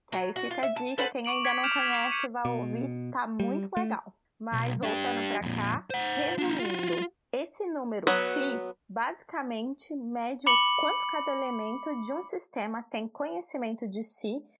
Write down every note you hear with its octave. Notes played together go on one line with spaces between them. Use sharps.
F#3
F#4
F4
E5
A5
A4 B4 C5 F#5
C#6 D6 D7 F#7
D6 G#6 B6 C#7 D7
D6 F6 G6 D7 E7 F7
G#6 B6 F#7
D6 G6 C#7 D#7
B2
G3
A3
B1
D4 G4
F2 A#2
C5 F#5
D4 F4
F4 F#4
F#3 B3
B5 D6 C#7 F#7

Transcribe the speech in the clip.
Que aí fica a dica, quem ainda não conhece vai ouvir, tá muito legal. Mas voltando para cá, resumindo, esse número φ basicamente mede o quanto cada elemento de um sistema tem conhecimento de si